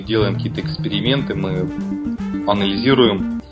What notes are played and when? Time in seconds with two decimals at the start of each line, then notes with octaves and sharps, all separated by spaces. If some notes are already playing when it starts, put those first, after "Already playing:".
0.08 A#2
0.21 A#2
0.36 D#3
0.51 D#3
0.64 D#3
0.79 D#3
0.93 D#3
1.07 D#3
1.21 G3
1.35 D#3
1.50 D#3
1.63 D4
1.78 G3
1.91 D4
2.06 A#3
2.20 G3
2.34 D4
2.48 G3
2.62 G3
2.77 A#3
2.92 A#3
3.05 G3
3.20 A#3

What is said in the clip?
делаем какие-то эксперименты, мы анализируем,